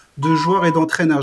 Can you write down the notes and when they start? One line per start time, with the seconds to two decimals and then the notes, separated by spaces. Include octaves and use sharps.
0.22 B5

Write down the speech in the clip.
de joueurs et d'entraîneurs.